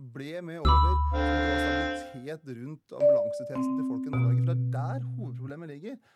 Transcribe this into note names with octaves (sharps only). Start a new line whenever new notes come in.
D2 B5 D6 E6
D3 C4 F5
D5
C4
B2